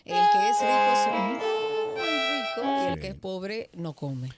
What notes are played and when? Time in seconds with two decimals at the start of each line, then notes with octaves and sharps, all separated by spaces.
0.11 G#4
0.57 G#3 C5
1.09 A#3 E4
1.39 A4
1.97 E5 G5
2.60 C#4